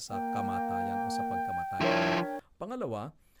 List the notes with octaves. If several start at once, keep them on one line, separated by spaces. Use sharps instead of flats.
A#3 G5
F3 D4 E4 A#4 C#5